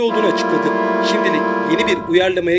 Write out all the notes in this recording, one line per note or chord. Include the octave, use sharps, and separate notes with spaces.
F#3 G3 A3 A#3 E4 F4